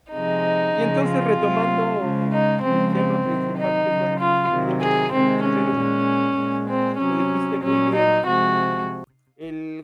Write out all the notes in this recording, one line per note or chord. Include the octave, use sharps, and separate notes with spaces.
C3 F3 G#3 D#4
C#3 F3 G#3
F4
C3 F#3
C#3 G#3
D#4
C#3 F3 G#3 C4
C4
C3 D#3 F#3
D#4
C#3 F#3
F4
C3 D#3 F#3
G#4
C3 D#3 G#3 C4
C#4
A#2 G#3
A#2 G#3
C4
C3 F#3 C#4
A#2 F#3 C#4
D#4
C3 F3 G#3 F#4